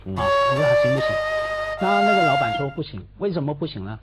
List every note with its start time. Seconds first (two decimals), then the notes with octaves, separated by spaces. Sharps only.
0.19 C#5
0.60 D5
1.00 D#5
1.81 F5